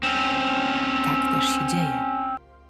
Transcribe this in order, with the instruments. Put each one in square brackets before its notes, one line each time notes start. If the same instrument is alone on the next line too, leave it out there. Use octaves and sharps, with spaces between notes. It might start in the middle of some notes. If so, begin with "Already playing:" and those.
[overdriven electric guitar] C4 C#4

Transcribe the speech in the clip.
Tak też się dzieje.